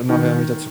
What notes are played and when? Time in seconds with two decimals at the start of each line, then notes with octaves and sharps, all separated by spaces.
0.09 D#3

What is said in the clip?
immer wieder zu